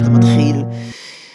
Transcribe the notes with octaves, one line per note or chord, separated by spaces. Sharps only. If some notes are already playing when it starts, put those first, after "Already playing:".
Already playing: A#2
F#3